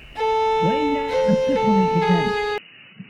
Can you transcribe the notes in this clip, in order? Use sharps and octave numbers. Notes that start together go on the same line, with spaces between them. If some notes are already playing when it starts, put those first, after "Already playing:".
A4
C5
A4
G#4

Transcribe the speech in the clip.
وإلا الصفر من الكتاب